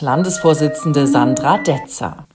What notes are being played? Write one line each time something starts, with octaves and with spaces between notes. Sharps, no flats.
D#5
F6
A#6
D#5
D6
C#4
D4
D#5
B6
A5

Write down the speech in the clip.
Landesvorsitzende Sandra Detzer.